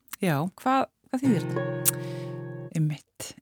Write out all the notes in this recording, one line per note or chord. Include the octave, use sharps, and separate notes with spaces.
C3 D#3 F3
C#5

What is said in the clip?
Já. Hvað, hvað þýðir þetta? Einmitt.